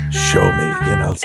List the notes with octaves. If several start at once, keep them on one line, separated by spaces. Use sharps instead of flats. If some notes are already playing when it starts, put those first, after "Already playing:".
Already playing: D2 D3
G4
F#4
D2 D3 G4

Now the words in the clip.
"Show me." You know, it's